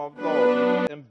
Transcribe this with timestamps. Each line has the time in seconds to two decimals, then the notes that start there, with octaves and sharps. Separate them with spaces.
0.19 F#3 B3 D4 B4